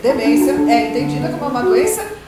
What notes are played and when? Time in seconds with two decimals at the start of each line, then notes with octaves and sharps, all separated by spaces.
0.10 E4
0.15 A4
0.26 D4
0.37 E4 F#4
0.57 D4 A4
0.78 A4
0.99 D3
1.20 B3
1.41 B3
1.62 F#4
1.83 A4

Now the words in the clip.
Demência é entendida como uma doença